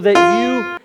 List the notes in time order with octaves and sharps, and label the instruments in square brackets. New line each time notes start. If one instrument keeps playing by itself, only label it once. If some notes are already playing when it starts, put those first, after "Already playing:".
[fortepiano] F4